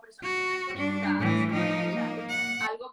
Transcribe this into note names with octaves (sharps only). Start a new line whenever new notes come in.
F#4
G2 D4
A2 E3
F3 D#4
A#3
F#5